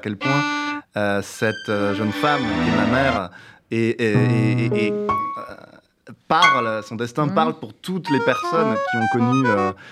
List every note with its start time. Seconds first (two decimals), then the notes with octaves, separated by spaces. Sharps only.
0.21 D4
1.32 G6
1.68 D4
2.03 B4 G5 C#6 A6
2.40 E2 B3 D4 E5 A#5
2.79 F5 C6
4.14 B2
4.71 G#3
5.09 C#6
6.42 C#6 F#6 C7 C#7
8.07 A#5
8.19 A#4
8.32 D#6
8.43 F4
8.56 A3
8.74 C#5
8.87 F#5
9.00 G5
9.19 B3
9.32 D#6
9.44 B4
9.56 F#4